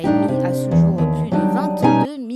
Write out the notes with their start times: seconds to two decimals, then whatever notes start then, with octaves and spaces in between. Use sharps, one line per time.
0.04 A2 D4 D#4 G4
0.28 C3
0.71 E2
0.98 D#2
1.32 F#3 G3 D4 D#4
1.82 B2 G3 C#4 D#4 G#5 A#5